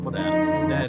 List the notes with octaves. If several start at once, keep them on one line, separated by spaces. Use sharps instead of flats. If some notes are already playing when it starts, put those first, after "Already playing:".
Already playing: F2 D3 F3
D#4